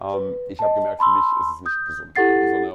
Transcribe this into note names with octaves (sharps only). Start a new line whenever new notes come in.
B4
D#5 A5
A5 B5 C6 E6
D#6 G6
E4 G4 A4 F#5 A6 C7